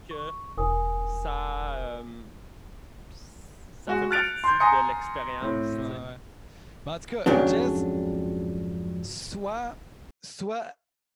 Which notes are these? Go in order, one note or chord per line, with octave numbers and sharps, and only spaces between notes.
C#6
E1 A#4 G#5 D#6
G#3 F#4
F6 F#6 A6 C#7 D7 F7
C6 G6
G#5 A#5 C6 D#6 C#7
A2 C4
F2 G#2 C#3 F#3 D4